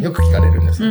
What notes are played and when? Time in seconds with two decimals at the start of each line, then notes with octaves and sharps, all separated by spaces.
0.18 E2
0.39 E2
0.58 E2